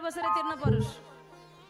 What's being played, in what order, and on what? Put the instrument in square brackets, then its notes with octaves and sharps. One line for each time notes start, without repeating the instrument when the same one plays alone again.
[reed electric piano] A5 C6 D#6
C#2 A2 C3 G#3 A4